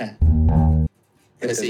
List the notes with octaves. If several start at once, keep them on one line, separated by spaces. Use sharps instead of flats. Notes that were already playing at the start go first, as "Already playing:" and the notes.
D#2
D#2